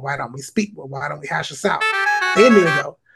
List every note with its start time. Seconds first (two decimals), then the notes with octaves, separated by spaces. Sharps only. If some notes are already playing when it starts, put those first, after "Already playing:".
1.81 A4
1.93 G4
2.06 G#5
2.22 F#4
2.37 E5
2.50 C#5
2.66 G4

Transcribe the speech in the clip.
Why don't we speak more? Why don't we hash this out? They immediately go,